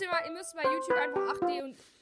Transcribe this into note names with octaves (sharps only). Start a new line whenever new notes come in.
E5
C5
B4
G4
F4